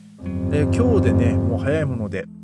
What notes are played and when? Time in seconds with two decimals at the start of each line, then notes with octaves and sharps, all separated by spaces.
0.22 G1 F2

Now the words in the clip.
えー、今日でねもう早いもので、